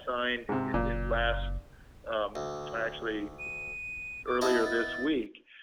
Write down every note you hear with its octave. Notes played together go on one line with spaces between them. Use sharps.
G#2 C3 G#3
F#1 A#2
D2
D#7
D6
B3 E4 D#5 A5
A6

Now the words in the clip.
signed last, um, actually earlier this week,